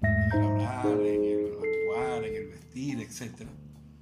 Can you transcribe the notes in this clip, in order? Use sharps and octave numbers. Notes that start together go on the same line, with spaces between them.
E2 G#2 G#3 A3 E5 A#6
G#2 D#4 C5 E5 A#5 G6
D#4 G#4 C5
A4 C7